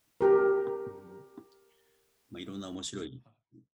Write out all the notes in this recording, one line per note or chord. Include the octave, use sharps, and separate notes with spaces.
G4 A#4